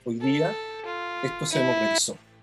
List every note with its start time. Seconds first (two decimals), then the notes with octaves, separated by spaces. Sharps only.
0.21 A4
0.86 F4
1.51 E4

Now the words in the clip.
Hoy día esto se democratizó,